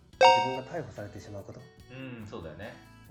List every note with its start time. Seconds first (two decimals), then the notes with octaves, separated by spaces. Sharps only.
0.21 C5 F#5 A#5